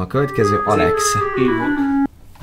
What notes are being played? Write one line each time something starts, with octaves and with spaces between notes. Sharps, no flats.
G4
G#4
A4
G#4
G4
F#4
E4
D4
C#4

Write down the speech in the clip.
a következő, Alex. Évok.